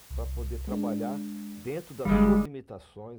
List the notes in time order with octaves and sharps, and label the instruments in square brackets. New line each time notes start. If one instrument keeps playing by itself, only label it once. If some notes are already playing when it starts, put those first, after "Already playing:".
[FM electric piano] C2
G#3 D4
[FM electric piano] G1 D3 F5 [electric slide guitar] G3 G#3